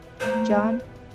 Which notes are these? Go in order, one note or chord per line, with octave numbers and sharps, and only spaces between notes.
A3 A#3 C5 F5